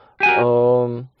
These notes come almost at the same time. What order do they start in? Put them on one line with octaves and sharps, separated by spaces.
G4 G#5 F#4 A#4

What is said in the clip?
um,